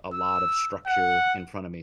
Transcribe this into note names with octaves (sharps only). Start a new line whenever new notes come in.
E6
F#5